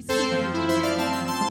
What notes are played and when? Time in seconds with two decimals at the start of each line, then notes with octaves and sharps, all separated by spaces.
0.09 C4 A4 C5
0.31 F3
0.54 E4
0.68 C5 E5
0.76 F3
0.83 D5 F5
0.98 C4 F5 A5
1.12 C6 E6
1.20 F3
1.27 A5 C6